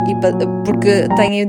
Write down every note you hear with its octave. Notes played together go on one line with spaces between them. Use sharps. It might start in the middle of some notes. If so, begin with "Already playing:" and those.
Already playing: A#2 F#3 G#5
F#3
A#2
G3 A#5